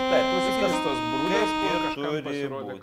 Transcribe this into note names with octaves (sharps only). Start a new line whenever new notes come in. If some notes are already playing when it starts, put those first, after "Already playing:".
Already playing: C4
D#4